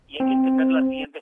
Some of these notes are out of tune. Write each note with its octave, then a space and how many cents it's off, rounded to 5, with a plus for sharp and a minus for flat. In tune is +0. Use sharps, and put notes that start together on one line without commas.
C4 +5